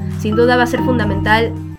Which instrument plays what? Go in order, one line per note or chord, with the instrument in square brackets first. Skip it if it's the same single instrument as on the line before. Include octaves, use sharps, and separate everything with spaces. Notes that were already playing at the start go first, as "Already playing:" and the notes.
Already playing: [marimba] F#2 D#3 G3
E4
F#2 D#3 G3 D#4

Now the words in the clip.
Sin duda va a ser fundamental